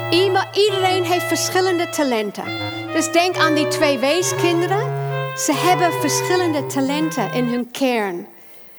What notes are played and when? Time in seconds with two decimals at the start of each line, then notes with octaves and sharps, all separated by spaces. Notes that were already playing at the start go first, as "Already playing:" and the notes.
Already playing: A#2 E5
0.68 B2 E5
0.78 A#2
0.88 A2
0.99 A#2
1.12 E5
1.56 E5
2.45 A2 F5
2.58 G#2
2.72 A2
2.89 D#5
3.33 B2 D5
3.77 C#5
4.21 C3
4.30 B2
4.36 C3
4.51 C#3
4.65 C#3
5.10 C5
5.53 C#3 B4
5.68 D3
5.83 C#3
5.90 C3
5.98 B2
6.06 C3
6.37 A2
6.42 A#2
6.58 C3
6.71 C3
6.86 F3 C5
7.01 E3
7.16 D#3
7.31 D#3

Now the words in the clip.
Iedereen heeft verschillende talenten. Dus denk aan die twee weeskinderen. Ze hebben verschillende talenten in hun kern.